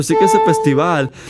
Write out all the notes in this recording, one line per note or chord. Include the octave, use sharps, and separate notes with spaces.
A4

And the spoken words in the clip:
Así que ese festival,